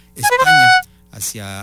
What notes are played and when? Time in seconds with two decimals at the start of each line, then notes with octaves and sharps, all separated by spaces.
0.23 G#5
0.31 B4
0.38 C5
0.46 F#5